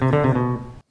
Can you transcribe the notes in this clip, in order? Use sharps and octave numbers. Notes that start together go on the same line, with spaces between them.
C3
D3
C3
B2